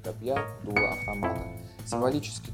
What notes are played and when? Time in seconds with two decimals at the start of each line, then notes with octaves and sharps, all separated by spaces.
0.36 A#4 C#5 D#5
0.77 B3 C#7
1.23 F2 E4
1.92 A#2